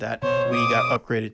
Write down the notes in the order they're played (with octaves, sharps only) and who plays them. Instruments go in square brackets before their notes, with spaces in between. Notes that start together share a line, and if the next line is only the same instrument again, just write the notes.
[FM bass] B2 [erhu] C5 [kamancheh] C#5
[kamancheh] D6 [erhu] D#6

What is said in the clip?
that. We got upgraded